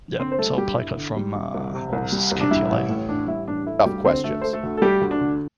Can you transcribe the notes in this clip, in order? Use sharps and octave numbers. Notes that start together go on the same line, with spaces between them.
D3 C4 C5
C5
G3 A3 A4
G2 G3 G4
G1 E4
D3
G3
G3
C2
C3
C2
G3
C2
D4
G3 E4
A1
A2
A1 D4
G3 E4
A1 D4
A3 E4
D2 G3 G4
D3 C4 C5
D2 A3 A4
A3 C5
A3 A4
D2
A4
G3 A3 G4
D2
D4
D3